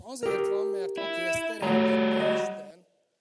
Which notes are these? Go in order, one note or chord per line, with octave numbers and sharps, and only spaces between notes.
G4 A#4
E4
G3 A3 F#4 C#5 A#5
D#5